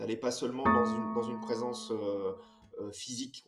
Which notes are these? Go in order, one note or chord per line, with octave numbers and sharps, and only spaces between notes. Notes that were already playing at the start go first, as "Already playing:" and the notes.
A3 A#5 C#6 D#6 A6